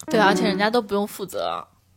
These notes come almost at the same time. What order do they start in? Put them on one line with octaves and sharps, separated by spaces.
D#4 F3 D4 F#4 F#3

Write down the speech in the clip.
对，而且人家都不用负责，